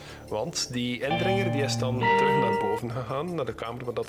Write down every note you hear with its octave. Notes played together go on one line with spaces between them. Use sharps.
A#2 D5 G5
G3 A#4 A#5 B6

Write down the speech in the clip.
Want die indringer die is dan terug naar boven gegaan, naar de kamer waar dat